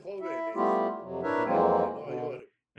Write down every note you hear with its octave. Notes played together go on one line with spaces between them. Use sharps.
E4 E5
G3 A3 B3 E4 F4 G4
F2 C3 F#3
D4 E4 A#4 B4 C#5 E5
F2 E3 F#3 G#3 A#3 C4
B2 D3